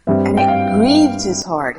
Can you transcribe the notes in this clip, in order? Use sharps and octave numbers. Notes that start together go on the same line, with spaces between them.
G2 G3 C4 E5
G5
F5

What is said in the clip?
and it grieved his heart.